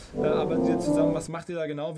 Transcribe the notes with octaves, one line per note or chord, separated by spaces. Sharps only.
G2 D3 F#3 A3 B3
A2 F3 A#3 C4
G2 E3 C4 D4